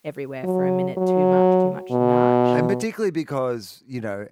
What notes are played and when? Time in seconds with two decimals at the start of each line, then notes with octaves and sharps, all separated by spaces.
0.44 F#3
0.98 F#3
1.92 B2